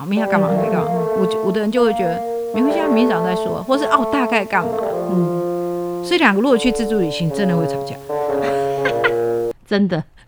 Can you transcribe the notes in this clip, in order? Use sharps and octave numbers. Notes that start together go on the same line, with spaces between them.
G3
A#3
A3
A#3
A3
A#3
A3
G3
A3
A3
A3
A#3
A3
G3
F3
D3
C#3
D3
C#3
C#3
A#2